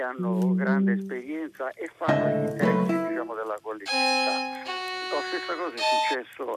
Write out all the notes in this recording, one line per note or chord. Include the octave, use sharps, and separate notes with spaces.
F#3
G3
C#2 A2 D3 A3 D#5 E5
C#2 F#3 A3 A#3 B4
E4
C4 G#5
F#4
D#5 A5